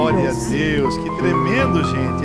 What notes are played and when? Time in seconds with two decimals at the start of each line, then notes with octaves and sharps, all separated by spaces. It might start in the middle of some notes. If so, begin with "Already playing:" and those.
Already playing: A#2 F3 C6
0.10 C2 A#5
0.48 G#3
0.84 E3 B5
1.09 C6
1.21 C3
1.34 C#6
1.59 F2 D6
1.84 D#6
1.96 F2
2.08 D6